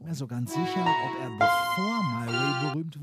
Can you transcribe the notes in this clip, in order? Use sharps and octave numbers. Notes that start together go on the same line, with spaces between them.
E4 F#4
A#5
F5 C6
F4 G4 F6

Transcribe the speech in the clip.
mehr so ganz sicher, ob er bevor My Way berühmt